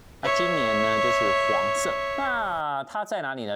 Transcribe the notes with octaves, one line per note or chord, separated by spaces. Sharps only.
C#5 E5